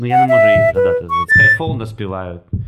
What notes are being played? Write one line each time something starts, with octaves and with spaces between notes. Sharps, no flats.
F#5
E5
B4
C#6
A6